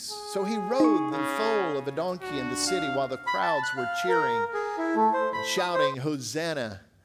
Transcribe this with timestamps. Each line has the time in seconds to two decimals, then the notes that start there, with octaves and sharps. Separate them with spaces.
0.11 G#4
0.80 D#4 C#6
1.11 C#3
2.22 C#2 D4 F#4
2.67 F5
3.27 B5
3.42 A5
3.63 F#6
3.77 F5
4.08 A#4
4.54 G#4
4.78 E4
4.95 A3
5.13 C5
5.33 B5
5.58 D#6
5.74 C5